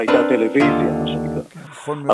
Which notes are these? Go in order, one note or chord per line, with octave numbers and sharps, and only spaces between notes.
C4 D4 A#4 B4
D#2 D3 F4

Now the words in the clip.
הייתה טלוויזיה, מה שנקרא. נכון מאוד.